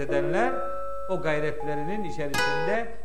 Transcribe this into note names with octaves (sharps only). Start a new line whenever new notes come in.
F4 C#5 D#5
C#5 E6
A4 G#5
G#4 B4 A#5